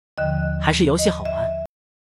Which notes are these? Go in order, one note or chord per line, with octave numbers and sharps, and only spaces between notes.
D#2 D3 F3 D#5
D#5
E5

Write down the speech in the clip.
还是游戏好玩。